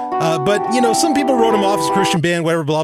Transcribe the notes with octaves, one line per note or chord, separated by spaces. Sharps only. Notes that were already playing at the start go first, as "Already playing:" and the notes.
Already playing: B3 D4
F#4
A4
G4
F#4
G4
G3 C4 E4
G4
A4
G4
A4 B4
G4
A4